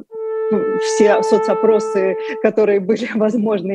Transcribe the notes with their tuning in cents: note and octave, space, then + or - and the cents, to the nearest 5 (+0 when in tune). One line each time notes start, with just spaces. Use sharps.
A4 +0